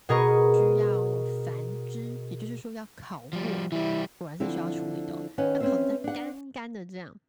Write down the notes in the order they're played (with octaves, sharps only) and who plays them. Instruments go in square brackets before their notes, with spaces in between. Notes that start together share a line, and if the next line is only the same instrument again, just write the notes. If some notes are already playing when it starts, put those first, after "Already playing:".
[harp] B2 G#4 A#4 D#5 C#6
[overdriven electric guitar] F3 G3
[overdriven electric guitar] E3 G3 [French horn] E4
[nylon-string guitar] D3 F3 C4 E4
D#3 C#4 B4 F#5 G#5
C4 C#4 B4 C5 E5
D4 F#5